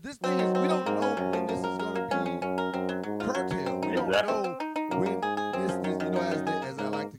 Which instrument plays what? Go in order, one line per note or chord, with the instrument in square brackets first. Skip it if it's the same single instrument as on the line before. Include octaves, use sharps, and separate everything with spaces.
[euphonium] F#3 [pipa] C4
[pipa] D#3
C4
C4
[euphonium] G#2 [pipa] A#3
[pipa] C#4
[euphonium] F#2 [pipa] C3
[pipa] F3
[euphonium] F#2 [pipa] A#3
[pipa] A#4
A#4
A#3
[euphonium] F2 [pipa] C#4
[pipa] C#4
[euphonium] F#2 [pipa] C#4
[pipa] A#4
[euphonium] F#2 [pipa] C4
[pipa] F#3
[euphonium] G#2 [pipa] F#3
[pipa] F4
[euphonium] F#2 [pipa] F#3
[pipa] F#3
C4
D#4
F3
G#3
C4
C4
D#4
D#4
[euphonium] F#2 [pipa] A#3
[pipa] A#3
[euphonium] G#2 [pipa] G#4
[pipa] G#4
[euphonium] F#2 [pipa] C4
[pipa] F3
D#3
D#3
D#4
D#3
G#4
A#3
[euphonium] G#2 [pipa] A#3
[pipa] A#3